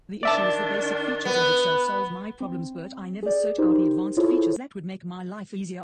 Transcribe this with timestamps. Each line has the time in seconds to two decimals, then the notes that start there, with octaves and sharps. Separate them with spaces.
0.23 D#3 D4 D5 E5 A5
1.25 B3 B4
2.40 C4
3.23 G#4 D5
3.58 D#4 G4 A#4 C5
4.17 E4 F4 G#4 A4 C5 C#5